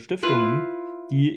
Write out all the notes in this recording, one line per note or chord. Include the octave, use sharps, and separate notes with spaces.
E4 F4 B4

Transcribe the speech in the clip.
Stiftungen, die